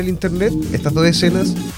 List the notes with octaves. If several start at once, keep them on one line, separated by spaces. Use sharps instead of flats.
F1
D#2 D#3
F1
D#2 D#3
A#1
A2 F#3 A#3
A#1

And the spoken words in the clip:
el internet, estas dos escenas,